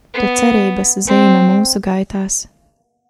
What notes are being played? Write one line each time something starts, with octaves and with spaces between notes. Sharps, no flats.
B3
C4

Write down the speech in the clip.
tu cerības zīme mūsu gaitās.